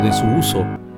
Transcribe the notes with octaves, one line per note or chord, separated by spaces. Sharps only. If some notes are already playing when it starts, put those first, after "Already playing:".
Already playing: G#1 G#2 D#3 F#5
F#5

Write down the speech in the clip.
de su uso,